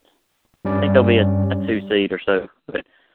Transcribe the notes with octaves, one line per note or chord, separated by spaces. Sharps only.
G2 G3 C#4 D5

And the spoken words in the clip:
I think they'll be a, a two seed or so, but